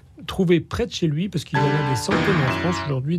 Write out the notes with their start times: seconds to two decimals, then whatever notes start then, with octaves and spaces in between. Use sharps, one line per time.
1.54 D3 G3 A5 G#6
2.11 E2 G2 A#2 D#3 E3
2.47 F#2 E4 E7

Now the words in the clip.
trouver près de chez lui, parce qu'il y en a des centaines en France aujourd'hui,